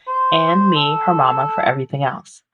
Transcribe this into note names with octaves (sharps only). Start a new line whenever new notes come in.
C5
A4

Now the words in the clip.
and me, her mama, for everything else.